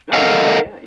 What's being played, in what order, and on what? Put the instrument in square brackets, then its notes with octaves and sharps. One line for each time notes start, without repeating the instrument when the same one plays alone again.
[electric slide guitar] A4 A#4 D#5 F5 F#5